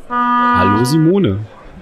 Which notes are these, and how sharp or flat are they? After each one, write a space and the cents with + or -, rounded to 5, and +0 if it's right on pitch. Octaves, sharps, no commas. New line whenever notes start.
B3 -25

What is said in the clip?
Hallo Simone.